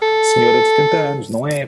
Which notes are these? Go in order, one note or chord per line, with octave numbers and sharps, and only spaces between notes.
A4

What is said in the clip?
senhora de 70 anos, não é?